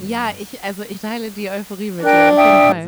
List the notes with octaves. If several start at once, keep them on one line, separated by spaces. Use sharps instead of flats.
D4 A#4 G5 F#6
E5 G5 D#6